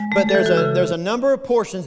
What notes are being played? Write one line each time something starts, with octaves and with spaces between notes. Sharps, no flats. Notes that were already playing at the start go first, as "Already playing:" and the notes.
Already playing: G#3
A3
A4
E3
F#4
C#3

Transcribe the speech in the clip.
But there's a, there's a number of portions.